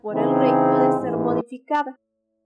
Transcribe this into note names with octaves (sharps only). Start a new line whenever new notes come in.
C#3 E3 C4 D#4 G#4
A1 G#2 E3